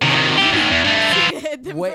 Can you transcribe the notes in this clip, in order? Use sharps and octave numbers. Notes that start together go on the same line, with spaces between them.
C3 D#3
E3 G4
G#2 D#3
E2
G2 A3
E3 F4